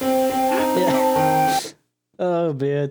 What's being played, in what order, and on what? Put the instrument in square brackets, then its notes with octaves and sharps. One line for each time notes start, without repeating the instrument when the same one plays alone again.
[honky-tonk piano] C4 [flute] G5
[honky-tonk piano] C4 [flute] G5
[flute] A5
[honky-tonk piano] D#4 [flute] A#5
[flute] A#5
[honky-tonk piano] C4 [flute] A5
[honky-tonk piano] D#3 [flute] G5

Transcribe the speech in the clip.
Yeah. Oh man.